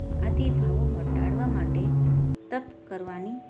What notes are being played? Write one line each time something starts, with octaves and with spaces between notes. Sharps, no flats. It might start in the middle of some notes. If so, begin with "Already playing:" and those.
Already playing: F1 C#4
D#2
C#2
C#3
C#2
C#3
C#2 C4
C#3
C#2
C#3
C#3
F1